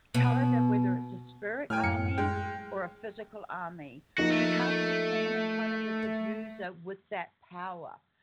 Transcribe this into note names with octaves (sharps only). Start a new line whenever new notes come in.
B2
A2 G5 G#5 F6
F#2 C#7
G#3 G5
F3 A#3 D#4 F#4
A3